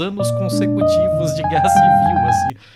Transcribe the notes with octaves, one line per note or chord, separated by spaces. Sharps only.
A#2 D5
G#3 D4
F2 D#5
C3 D#3
F2 G#5
G5
F5
D#3 G3 G5
F2 G#5
G5
G#5